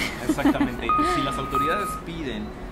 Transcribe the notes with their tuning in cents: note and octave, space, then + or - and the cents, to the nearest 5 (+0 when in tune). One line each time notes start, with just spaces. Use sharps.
D#6 -5
D#6 +10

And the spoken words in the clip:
Exactamente. si las autoridades piden